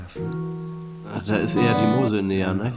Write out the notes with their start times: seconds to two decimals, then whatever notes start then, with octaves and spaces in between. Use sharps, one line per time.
0.16 E3 F#4 A#4
1.30 E3 F#3 F4
1.56 D3 B3 D4
1.73 C#3 G#3 D5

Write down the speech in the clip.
davon? Äh, Da ist eher die Mosel näher, ne?